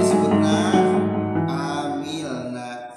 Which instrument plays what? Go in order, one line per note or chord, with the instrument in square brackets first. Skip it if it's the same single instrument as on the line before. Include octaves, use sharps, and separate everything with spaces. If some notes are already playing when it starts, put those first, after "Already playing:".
Already playing: [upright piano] G#2 F#3 A3 D#5 E5
G#2 G#5
G#2
A3
F#3 F#5
G#2
G#2
E3